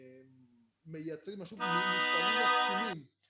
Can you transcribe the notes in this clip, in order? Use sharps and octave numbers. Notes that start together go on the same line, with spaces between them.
B3 D#4